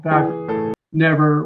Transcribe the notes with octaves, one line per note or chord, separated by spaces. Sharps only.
E3 G#4
E3
A2 A4